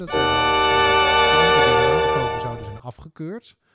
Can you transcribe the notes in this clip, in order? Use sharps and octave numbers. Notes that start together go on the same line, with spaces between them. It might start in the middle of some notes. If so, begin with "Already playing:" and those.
D#2 D5 F#5 A5